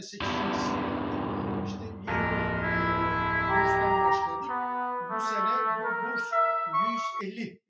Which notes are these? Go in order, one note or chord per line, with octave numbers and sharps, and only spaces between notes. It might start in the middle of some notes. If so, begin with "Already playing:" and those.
E2 G2
D1 F2 A#3 A#4
E4
G4 A#5
B3
A3
A#4
E5
C#6